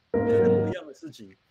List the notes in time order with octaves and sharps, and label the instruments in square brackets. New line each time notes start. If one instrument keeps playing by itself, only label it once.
[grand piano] G#2 A#3 A#4
F#3